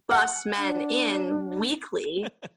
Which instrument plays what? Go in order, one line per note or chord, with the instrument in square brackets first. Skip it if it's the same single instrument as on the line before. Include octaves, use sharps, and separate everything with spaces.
[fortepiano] F#5
[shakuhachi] D4